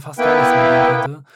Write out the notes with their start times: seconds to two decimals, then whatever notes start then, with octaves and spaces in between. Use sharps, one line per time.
0.18 A#3 B3 E4 B4 G5